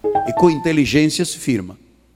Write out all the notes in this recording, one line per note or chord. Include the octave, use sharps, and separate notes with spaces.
G#4
G5
E5
A5